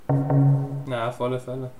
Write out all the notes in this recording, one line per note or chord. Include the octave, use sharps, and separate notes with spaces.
C#3
C#3